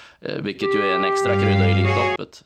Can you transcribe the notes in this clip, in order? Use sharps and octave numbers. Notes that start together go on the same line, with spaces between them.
G4
G2 F5
F#4 G#4 C#5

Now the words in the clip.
Eh, vilket ju är en extra krydda i Elitloppet.